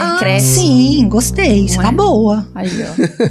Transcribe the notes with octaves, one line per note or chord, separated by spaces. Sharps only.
C3
B1